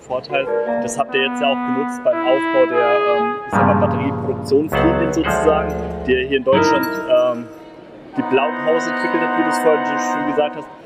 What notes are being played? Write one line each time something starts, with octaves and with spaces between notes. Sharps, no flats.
F#4 B4
D#4 G#4 A#4 D5
A#3 D5 E5 A#5
B3
E4
G#4
G2 A#2 C#3 F3 G3 G#3
C#2 F#3 B3 C5 F#5 A5
D2 F3 G#3 C5 F#5
D#4 E4 A#4
B3 D#4 E4 C5 F#5 A#5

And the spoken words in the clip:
Vorteil. Das habt ihr jetzt ja auch genutzt beim Aufbau der, ähm, ich sag mal, Batterieproduktionslinien sozusagen, die ihr hier in Deutschland ähm, die Blaupause entwickelt hat, wie du es vorhin so schön gesagt hast.